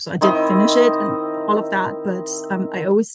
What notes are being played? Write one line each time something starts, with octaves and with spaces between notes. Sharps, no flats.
D#3 C4 E4 D#5